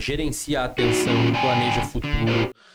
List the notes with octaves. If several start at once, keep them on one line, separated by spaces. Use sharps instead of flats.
D4 D#4 F#4
F#3 G3 A3 A#3 C#4 F4
G#2 D3 D5 G5 G#5
D3
C4 F#4 G4 A#4 C5 D5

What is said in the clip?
Gerencia a atenção, planeja futuro,